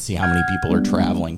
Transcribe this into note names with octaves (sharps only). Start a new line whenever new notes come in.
F#5 F6 G6 G#6
G3 G#3 B3 D4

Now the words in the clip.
see how many people are traveling.